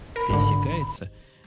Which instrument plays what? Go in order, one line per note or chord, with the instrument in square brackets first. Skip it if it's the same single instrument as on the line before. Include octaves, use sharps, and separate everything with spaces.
[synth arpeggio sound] A#4 [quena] B5
[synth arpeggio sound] G#1 D3